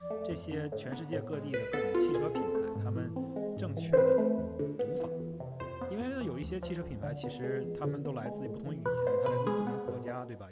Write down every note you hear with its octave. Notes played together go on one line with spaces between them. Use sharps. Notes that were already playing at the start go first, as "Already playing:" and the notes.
Already playing: F2 D5
A3
F2
D3
A2
B3
A2
G#3
C2 B4
B3 A4
C2 F4
B2 G#4
C4 A4
A3
G#2
E3
C4
G#3
G#2
E3
C5
C4 B4
A3
E2
D3
B3
E3
F2
C3
F2 C5
B3
F2
E3
D2
F3
D2
D3
B3
G#3
F2
D3
B3
G#3
A2
E3
B2 B4
B3 C5
B2 B4
G#3 G#4
B3
B2
B2